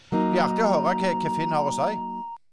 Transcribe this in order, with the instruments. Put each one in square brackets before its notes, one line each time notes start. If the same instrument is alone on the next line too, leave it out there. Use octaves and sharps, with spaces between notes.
[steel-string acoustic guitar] F#3 A#3 D#4 [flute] A#5